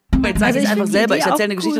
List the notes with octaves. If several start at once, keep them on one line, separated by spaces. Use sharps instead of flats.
C4
A#3
G#3
D3
G#3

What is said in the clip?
Guck mal, jetzt sage Also ich ich einfach selber. Ich erzähle eine Geschichte cool.